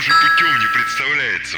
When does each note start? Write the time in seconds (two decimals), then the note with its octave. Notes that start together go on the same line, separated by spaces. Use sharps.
0.10 E6 G#6